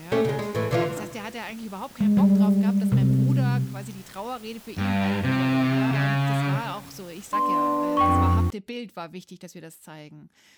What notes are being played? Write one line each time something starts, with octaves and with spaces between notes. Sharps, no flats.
A3 C#4 G4
C#3 G#3
G#3
A2 E3
D3 E3 F4
G#3
G3
C3
G2
C3
C#3
B3 D4 C6
F2 G5 C#6